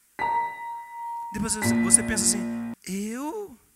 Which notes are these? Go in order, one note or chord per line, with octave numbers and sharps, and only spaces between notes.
A#5 B6
A#1 B6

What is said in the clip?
Depois você pensa assim: eu,